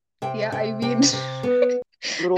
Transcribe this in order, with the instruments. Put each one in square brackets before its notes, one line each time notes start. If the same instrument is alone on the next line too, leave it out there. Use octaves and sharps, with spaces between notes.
[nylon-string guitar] C3 G5
C3 G5
C3 G5
C3
B3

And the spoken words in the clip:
Ja, I mean. Bro.